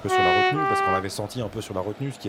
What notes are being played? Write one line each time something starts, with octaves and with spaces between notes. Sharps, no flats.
F#4
G4